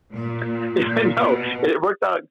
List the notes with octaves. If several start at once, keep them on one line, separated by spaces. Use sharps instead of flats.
A#2
A#2
B2